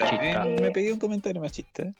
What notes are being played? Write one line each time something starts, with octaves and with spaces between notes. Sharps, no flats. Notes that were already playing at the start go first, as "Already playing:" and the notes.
D#5 F5 A5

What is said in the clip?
Machista. Eh, me pedí un comentario machista.